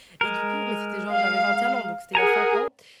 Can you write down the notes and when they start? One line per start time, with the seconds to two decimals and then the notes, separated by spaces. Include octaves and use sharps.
0.21 G#3 A#4
1.09 F5
2.15 G#4 A#4 F#5 G#5 A#5